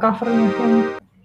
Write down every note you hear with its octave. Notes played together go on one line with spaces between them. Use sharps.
D#4 G4 A#4 C5 D#6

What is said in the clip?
covernya yang